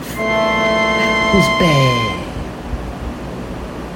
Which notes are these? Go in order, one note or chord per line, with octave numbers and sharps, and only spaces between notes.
A#2 E3 A3 E5 C6 C7